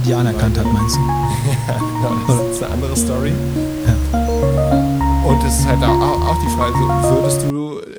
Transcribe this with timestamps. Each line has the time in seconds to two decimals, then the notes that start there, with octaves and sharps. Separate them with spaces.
0.07 F4
0.36 C#2
0.65 A#3 A#5
0.79 C#6
0.93 C#3 A#5
1.09 G#5
1.23 A#2 A#5
1.51 A#2
1.80 D#4 C#6
1.95 A#5
2.10 A#3 C#6
2.25 A#5
2.39 F4 C#5
2.69 D#2
2.97 A#3
3.26 C#3
3.56 D#4
3.85 C#2
4.13 A#3 F5
4.28 A#4
4.42 C#3 C#5
4.58 D#5
4.71 C#4 F5
5.01 C#2 A#5
5.29 A#3 A#5
5.59 C#3
5.87 F4 A#5
6.08 A#5
6.17 D#2
6.27 A#5
6.46 A#3 A#5
6.61 C#6
6.75 C#3 A#5
6.89 F5
7.04 F4 D#5
7.24 C#5
7.33 C#3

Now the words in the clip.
die er anerkannt hat, meinst du? ja, genau, das Oder? ist eine andere Story. Ja. Und es ist halt auch, die Frage, so, würdest du